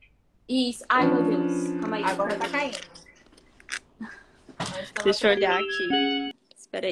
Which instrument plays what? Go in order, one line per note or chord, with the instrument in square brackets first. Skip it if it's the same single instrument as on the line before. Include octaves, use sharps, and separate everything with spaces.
[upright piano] F3 C#4 D4 B4
[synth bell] G4 G#6
[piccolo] E6 [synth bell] E7 F7 G7
[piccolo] G#6
[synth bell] C#4 G#4 [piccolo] F#5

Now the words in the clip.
Isso. Ai, meu Deus. Calma aí. Agora tá caindo. Deixa eu olhar aqui. Espera aí.